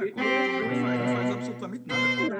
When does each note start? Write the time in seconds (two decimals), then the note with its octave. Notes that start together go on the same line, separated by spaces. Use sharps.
0.18 C4 G4
0.66 B2
1.89 B2 C5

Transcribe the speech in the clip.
é contra Ou o ele- governo. ou Não ele faz, tá- não faz absolutamente nada contra.